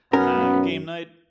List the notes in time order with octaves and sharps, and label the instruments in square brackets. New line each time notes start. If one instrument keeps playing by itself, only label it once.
[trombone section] B1 F#2 [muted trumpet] B3 [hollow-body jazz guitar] C#4 A#4